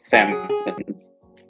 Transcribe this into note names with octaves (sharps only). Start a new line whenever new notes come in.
F#3 G#5
G#4
G#4